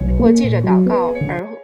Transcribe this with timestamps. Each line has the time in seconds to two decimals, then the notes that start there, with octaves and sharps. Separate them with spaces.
0.01 B1
0.19 A#3
0.44 A#2
0.64 F#3
0.86 B3
1.21 D3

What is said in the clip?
或借着祷告而